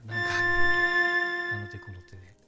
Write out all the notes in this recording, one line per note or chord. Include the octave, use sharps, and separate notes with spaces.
F4 A6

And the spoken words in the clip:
なんかいろいろ。あの手この手で。